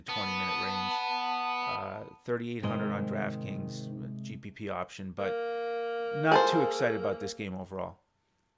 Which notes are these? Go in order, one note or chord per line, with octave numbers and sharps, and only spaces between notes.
B3 A5
G#2 C3 D#3 G#3 D#5
A#3
G#4 A4 C5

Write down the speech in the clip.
20 minute range. Uh, 3,800 on DraftKings GPP option, but not too excited about this game overall.